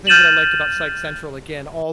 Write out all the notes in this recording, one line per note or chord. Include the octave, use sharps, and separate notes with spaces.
F6 G6 A6 D#7 E7 F#7